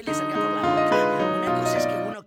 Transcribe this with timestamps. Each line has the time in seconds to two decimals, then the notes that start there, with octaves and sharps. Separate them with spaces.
0.07 D3 D#4
0.35 G#3 D#4
0.63 D3 F4
0.77 D#5
0.91 G#3 B4
1.19 F#3 D#4
1.47 B2 F4
1.66 D#5
1.76 B2 D5